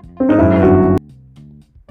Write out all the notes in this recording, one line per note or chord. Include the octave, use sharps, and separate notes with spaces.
C4
D#4
F#2 E4
G1 F#4